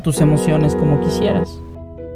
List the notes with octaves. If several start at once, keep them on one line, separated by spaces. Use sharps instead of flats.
F#3 B3 G#4 A#4